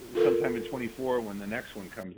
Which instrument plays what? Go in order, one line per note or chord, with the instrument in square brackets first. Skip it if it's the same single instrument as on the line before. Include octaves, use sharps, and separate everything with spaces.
[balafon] F4 A4 A#4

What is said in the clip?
sometime in 24 when the next one comes